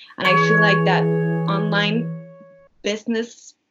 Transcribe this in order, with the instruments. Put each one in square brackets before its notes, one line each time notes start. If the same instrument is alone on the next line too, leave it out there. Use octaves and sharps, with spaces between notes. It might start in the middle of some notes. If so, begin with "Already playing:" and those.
[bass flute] E3 [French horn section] G#4 [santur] C#5